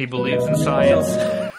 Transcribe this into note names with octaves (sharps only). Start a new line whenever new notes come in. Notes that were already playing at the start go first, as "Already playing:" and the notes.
B2 F#3 A#3 B4
D#5
D#2 C#3 G#3 B3 D#5
F#2 F3 B3 C#5
D#5
A#2 F#3 A#3